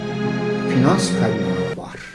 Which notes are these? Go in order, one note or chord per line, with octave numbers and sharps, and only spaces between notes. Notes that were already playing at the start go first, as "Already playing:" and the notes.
Already playing: C3 F3 G#3 G#4 G#5
F2 C3 F#3 A#4 A#5